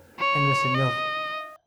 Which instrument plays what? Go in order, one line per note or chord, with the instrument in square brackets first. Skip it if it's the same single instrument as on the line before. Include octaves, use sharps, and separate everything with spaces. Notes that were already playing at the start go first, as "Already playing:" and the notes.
[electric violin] C#5
D#5